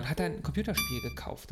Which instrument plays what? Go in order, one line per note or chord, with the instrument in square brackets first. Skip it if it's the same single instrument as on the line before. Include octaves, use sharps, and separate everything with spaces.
[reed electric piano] A4
C#2
[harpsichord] D6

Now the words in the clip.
und hat dann ein Computerspiel gekauft.